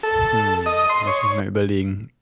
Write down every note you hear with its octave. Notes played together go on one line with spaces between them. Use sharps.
A4
D#5
C6
C#5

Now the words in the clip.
Hm, lass mich mal überlegen.